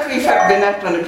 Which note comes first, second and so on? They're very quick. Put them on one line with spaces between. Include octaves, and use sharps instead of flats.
D5 G#5 F#5 E5 C#6